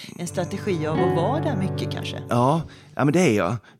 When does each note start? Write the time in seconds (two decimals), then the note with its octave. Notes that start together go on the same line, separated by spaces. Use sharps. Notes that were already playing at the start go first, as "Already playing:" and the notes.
0.24 G2 B2 D3
0.95 C#4 F#4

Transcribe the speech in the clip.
en strategi av att vara där mycket kanske. Ja, ja, men det är jag.